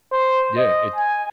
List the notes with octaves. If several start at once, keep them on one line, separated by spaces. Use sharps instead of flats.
C5
D#5
G#5